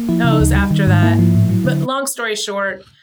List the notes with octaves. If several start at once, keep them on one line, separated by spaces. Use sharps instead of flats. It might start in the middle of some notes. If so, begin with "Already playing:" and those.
Already playing: A#3
F3 E4
C#3
D#4
D2
G3
D#3
G#2
A#3 E4
F3
A2
F#3
D3